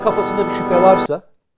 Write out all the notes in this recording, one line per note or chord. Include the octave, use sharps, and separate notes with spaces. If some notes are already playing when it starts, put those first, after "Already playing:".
Already playing: E2 B2 G3 B3
A4
A4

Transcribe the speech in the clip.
kafasında bir şüphe varsa